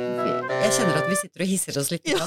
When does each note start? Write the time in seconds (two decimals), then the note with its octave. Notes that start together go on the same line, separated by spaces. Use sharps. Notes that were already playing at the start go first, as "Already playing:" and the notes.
Already playing: B2
0.18 E5
0.42 C5
0.49 C3 D5
0.80 D5